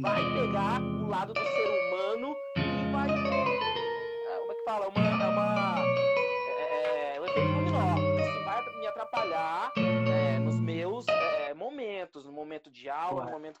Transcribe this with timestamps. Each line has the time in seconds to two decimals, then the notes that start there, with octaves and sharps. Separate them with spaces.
0.07 D#5
0.16 E2 C3 F3 G#3 D5
1.36 D5
1.46 C#5
1.56 D5
1.66 C#5
2.56 F2 C#3 F3 G#3
3.09 D#5
3.16 D5
3.25 C#5
3.32 C5
3.46 B4
3.61 A4
3.76 A#4
4.96 B2 F#3 A3
5.05 D#5
5.12 D5
5.20 D#5
5.56 D5
5.77 C#5
5.97 C#5
6.17 B4
7.28 C#5
7.36 G2 D#3 G3 C5
7.97 C#5
8.19 D#5
8.27 D5
9.17 D5
9.77 A#2 F3 A3 C#5
10.06 C#5
11.09 D#5
11.20 D5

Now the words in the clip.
vai pegar o lado do ser humano e vai. É, como é que fala? Uma, é uma, é, é, o efeito dominó. Isso vai me atrapalhar é, nos meus é, momentos, no momento de aula, no momento